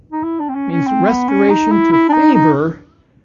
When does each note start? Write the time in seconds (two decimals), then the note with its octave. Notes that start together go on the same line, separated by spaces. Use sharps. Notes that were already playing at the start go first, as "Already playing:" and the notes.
0.12 D#4
0.24 E4
0.40 D4
0.49 C4
0.55 C#4
0.71 C#4
0.87 C4
1.08 B3
1.29 C#4
1.50 D#4
1.71 E4
1.92 E4
2.09 D4
2.13 D#4
2.34 D#4